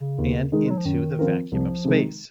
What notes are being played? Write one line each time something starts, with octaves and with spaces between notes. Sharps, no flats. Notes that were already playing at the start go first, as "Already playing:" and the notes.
Already playing: C#3
D#2
D#3 G#3 D#4
G#3
F#3
F3
F#2 D#3
F3 C4 F4 A#4
C2 F3
C3 D#3 G#3